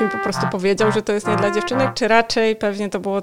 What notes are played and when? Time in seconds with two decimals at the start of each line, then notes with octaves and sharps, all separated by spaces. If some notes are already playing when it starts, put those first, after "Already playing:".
Already playing: G4
0.32 C3 F3
0.78 C3 G3
1.24 A#2 F3 F4
1.71 A#2 G3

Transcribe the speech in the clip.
mi po prostu powiedział, że to jest nie dla dziewczynek, czy raczej pewnie to było